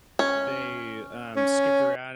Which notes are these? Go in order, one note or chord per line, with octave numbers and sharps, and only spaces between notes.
C#4
C#4